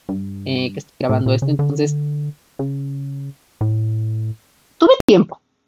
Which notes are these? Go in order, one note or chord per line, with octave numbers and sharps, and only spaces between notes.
G2
A2
A#2
C#3
D3
C#3
A2